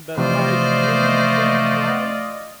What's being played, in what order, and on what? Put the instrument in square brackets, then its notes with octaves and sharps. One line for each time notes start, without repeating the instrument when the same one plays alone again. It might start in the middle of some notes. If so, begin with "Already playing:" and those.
[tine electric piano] C3 E3 F3 [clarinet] A3 [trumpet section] F4 D5 D#5 [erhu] C5